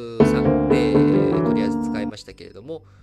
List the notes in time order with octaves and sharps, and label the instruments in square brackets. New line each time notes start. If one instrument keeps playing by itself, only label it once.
[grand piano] D2 [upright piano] A3 B3
[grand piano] D2 [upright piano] A#3 C4
[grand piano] D3 [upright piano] A3 B3
[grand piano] D3 [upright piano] A3 B3
[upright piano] F3 G3
[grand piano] D3
[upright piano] E3 F#3
[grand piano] A#3